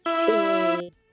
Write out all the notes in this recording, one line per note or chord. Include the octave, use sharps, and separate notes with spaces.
E4